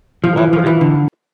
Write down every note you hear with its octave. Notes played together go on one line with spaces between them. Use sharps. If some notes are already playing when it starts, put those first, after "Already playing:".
F3
E3
F3
E3
D3